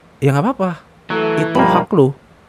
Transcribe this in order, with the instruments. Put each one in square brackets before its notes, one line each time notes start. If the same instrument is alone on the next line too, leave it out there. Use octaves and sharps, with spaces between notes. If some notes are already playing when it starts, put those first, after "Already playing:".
[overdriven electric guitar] E3 [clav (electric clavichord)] F#3 [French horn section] A3
[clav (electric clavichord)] G2 B2 A#3 [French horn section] D#3 [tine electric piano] F3 G3 D#4 [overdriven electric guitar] B5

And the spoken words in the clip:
ya nggak apa-apa. Itu hak lu.